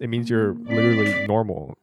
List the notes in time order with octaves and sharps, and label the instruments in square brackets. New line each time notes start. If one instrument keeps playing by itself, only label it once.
[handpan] A#3
[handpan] G3 C4 [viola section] D5 [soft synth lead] B6